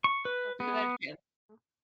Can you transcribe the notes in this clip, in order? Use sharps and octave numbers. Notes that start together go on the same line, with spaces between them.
C#6
B4
B3